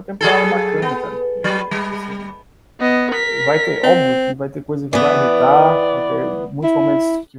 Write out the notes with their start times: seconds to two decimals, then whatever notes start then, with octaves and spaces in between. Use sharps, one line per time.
0.21 F#3 G#4 A4
0.82 B3
1.44 F#3
1.71 G3
2.80 B3 D#5
3.11 A#4 B6
3.83 C4
4.93 E3 B3 D5
6.63 E4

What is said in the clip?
uma temporada bacana, cara. Assim, vai ter, óbvio que vai ter coisa que vai irritar, vai ter muitos momentos que